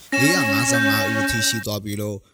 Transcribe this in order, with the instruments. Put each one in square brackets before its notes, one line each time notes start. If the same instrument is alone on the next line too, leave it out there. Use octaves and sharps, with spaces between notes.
[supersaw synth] C#4 [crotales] A#6 E7
[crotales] G6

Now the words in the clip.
455ဦးအထိရှိသွားပြီလို့